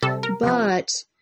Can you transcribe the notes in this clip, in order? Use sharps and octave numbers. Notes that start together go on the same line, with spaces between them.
C3 G3 A4
A#4
C3 F3